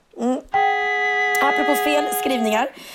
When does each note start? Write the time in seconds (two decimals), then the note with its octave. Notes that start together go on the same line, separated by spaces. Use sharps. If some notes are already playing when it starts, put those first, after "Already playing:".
0.54 G#4 F#5 G5 B6